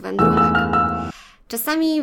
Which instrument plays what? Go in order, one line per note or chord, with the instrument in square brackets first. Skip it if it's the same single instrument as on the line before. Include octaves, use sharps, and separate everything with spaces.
[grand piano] E2 E3 A3 E6
E6
F6
E6